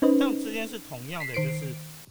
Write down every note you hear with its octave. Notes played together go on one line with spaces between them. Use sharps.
C#4 D#4 B4 C5 D#5
B6 C7
D#3 C5 C7 D7